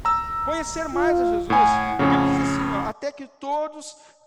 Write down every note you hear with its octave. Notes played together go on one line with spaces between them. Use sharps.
A#5 E6
F4
A2 F#5 G#5
F2 A2 C#3